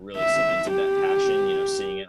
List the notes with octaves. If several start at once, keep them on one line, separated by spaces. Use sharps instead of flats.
E5
G4